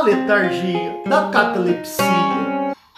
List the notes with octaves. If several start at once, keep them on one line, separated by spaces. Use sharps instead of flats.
C4
F4
G#4
G3
A#3
D#4
G3 C#4
C4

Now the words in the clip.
letargia, da catalepsia,